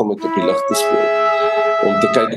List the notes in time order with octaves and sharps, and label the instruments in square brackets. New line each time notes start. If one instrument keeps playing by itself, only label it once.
[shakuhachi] E4
C#5
[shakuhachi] G#4 [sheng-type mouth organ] E5 E6
[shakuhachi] D#6